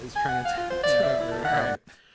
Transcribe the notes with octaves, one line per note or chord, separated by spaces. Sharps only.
G#5
F#5
F5
F4
C5
D5
E5
E4
A4
F#5
D5